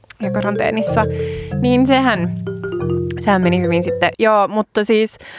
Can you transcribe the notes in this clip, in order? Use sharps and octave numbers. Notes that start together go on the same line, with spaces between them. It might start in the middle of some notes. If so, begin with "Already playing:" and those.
B2 G3 C5
C5
G4
A4
D5
F2 C3 E3 C5
A4
A4
F2 D3 G3
A2 F3
G4
G4
F4
F2 C3 F3
F4
G2 F3 G4
B4
C5
B4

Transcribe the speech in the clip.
ja karanteenissa. Niin sehän Sehän meni hyvin sitten. Joo, mutta siis